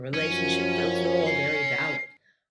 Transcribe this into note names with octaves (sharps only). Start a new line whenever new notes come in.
F#2 F3 C#4 D#7
C7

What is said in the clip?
relationship. Those are all very valid.